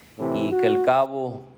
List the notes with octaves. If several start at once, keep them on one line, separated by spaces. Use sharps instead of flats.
A2 C3 E3 E4
F#4